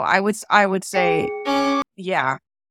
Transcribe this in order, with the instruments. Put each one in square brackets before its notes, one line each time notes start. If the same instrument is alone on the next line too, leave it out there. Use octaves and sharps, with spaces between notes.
[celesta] G#4 G5 C#7
[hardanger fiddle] C#4 D6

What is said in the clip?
I would, I would say, yeah.